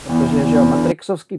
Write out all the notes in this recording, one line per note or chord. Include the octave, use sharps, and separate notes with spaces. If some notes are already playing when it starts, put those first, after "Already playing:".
E2
E2
E2
E2
D3